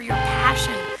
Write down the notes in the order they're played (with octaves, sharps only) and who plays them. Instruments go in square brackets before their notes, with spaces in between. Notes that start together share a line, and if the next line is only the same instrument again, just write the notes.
[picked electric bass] B1 A#2 C#3 [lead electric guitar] G#4 A4 [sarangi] C5 [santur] G5